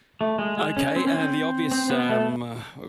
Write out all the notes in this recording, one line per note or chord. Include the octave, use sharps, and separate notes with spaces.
A3
G#3
G#3
C#4
C4
C#4
C4
C4
B3
A3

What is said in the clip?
Okay, uh, the obvious um,